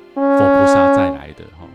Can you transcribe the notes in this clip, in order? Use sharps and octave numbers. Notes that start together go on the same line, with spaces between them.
C#4